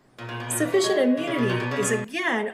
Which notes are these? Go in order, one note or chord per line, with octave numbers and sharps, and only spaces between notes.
A#2
A#2
B2
A#2
E3
F#3
G#3
E3
C#3
B2
A#2
B2
C#3
B2